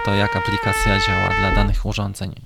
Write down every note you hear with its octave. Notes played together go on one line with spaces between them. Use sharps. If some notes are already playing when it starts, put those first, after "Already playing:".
Already playing: A#4
A4
A4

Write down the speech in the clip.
to, jak aplikacja działa dla danych urządzeń.